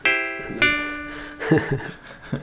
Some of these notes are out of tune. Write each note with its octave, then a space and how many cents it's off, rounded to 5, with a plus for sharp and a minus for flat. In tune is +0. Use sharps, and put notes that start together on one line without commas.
E4 +0 G4 +0 C5 +0
D4 +10 D5 -35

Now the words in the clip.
Stemmer det.